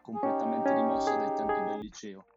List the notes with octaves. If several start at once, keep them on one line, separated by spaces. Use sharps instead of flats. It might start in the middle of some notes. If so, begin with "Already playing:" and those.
G#4
C#4 D#4 G4
C#4
G#4
G#4